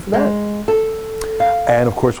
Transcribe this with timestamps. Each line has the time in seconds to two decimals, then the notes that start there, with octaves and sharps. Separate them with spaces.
0.13 G#3
0.68 A4
1.40 F5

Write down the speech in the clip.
for that. And of course,